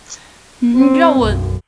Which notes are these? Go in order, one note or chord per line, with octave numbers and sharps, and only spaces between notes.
C4
B1 F#2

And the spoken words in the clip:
嗯，你知道我